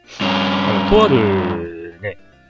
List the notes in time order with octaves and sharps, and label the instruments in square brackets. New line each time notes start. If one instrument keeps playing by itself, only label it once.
[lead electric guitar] G2 C#4